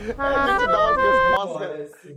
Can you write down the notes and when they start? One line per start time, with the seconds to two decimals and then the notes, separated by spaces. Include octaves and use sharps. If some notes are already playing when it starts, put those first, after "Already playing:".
0.19 C#4
0.34 C#4
0.48 G4
0.58 B4
0.67 E5
0.77 D#5
0.87 D5
0.97 C5